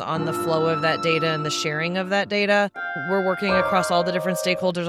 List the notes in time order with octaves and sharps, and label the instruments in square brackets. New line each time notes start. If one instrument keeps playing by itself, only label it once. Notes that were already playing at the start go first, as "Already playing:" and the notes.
[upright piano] G2 A#2 [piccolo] E6
[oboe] F5 [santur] G5
[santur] D#4 C5 C#5 [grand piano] D#5 D6 G6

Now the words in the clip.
on the flow of that data and the sharing of that data. We're working across all the different stakeholders